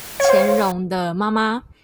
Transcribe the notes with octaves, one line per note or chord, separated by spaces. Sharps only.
C5 C#5 F5